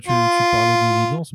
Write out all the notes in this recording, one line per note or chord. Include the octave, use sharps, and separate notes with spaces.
F4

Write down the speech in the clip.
tu, tu parlais d'évidence.